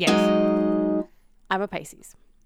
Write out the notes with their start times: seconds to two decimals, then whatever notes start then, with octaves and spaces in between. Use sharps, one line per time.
0.07 F#3 G#3 D#4 D#5